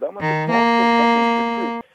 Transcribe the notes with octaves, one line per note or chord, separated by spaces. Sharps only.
D#3
A#3